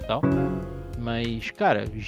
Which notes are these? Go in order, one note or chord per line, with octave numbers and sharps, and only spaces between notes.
C#3 F#3 C#4 E4 B4